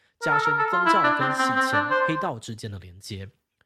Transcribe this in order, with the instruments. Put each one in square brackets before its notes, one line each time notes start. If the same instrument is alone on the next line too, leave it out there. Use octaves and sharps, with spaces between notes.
[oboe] A#4
A4
A#4
A4
F4
E4
D4
C4
C4
C4
D4
C5